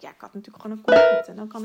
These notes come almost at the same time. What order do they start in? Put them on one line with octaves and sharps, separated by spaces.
B4 E5 A#4